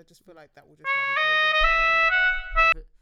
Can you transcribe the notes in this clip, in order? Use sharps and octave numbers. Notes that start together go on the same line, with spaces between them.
C#5
D#5
D#5
E5
F#5
E5